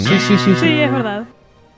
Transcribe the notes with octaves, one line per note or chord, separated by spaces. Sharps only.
B2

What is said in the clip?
sí, sí. sí. Sí, es verdad.